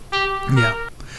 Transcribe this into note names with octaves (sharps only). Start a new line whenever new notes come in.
G4
A#4